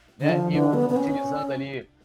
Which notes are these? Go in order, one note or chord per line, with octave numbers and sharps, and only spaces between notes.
D3
F3
D3
B3
B3
C#4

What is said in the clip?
né? Eu utilizando ali